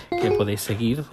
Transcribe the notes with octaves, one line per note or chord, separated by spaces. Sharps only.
F4
F#4
G#4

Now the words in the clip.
que podéis seguir.